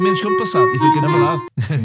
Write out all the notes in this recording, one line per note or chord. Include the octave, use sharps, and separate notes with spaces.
F#4
F#4
F#4
D#4
F4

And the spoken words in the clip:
menos que o ano passado. E foi É campeão. verdade.